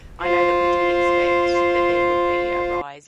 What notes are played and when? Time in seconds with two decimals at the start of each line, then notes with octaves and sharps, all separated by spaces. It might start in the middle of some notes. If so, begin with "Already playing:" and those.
0.22 F4 C5